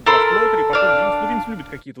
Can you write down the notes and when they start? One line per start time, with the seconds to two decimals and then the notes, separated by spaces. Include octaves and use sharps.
0.06 A4 A#4 B5 C6
0.73 D4 F5